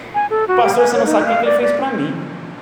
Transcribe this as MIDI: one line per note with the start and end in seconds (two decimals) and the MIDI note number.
0.15 0.26 80
0.30 0.44 69
0.48 0.60 66
0.63 0.72 67
0.77 0.92 80
0.94 1.03 73
1.06 1.25 63
1.26 1.45 77
1.45 1.60 74
1.62 1.77 74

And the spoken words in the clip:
Pastor, você não sabe o que ele fez para mim.